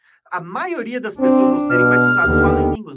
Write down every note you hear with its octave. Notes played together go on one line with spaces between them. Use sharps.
C4 D4
B2 F6
D#2 D3 B3 G4